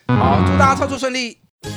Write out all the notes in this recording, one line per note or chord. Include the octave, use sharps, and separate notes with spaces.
B2
G#2
F2
G2
F#2